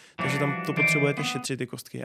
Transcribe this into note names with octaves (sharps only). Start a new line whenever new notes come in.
E3 F3 G3 D4 F#4
D#3 E3 C5 D5
B3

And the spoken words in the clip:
Takže tam to potřebujete šetřit ty kostky.